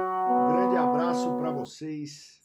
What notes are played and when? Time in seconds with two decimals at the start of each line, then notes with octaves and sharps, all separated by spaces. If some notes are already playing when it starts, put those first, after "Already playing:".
Already playing: F#3 F#4
0.29 B3